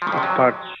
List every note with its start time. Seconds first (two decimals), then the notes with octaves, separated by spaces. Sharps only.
0.02 F3
0.07 C#3
0.12 F2
0.18 C3
0.23 F#3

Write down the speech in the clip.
os partos